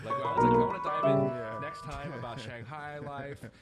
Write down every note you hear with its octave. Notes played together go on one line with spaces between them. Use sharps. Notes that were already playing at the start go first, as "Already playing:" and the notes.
C#5
B4
B1 B2 A#3 A#4
B4
B4
D5
C#3 G3 E5